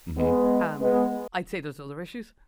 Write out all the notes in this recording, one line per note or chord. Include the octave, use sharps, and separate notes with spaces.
G#3 B3
G#3 B3